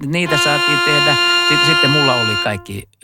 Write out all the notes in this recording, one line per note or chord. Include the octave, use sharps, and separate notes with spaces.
F4 F6